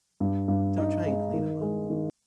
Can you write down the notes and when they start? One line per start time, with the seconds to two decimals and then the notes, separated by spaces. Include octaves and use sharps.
0.20 G2
0.48 G2
0.78 D#4
1.06 G#3
1.34 D#3
1.61 G#3
1.90 D#3